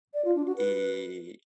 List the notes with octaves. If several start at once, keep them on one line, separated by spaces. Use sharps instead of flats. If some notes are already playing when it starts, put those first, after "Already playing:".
D5
F4
D4
F#4
B4